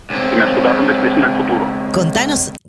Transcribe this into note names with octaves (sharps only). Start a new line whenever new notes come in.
C#2 C4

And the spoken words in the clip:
que me ayudaron después en el futuro. Contanos,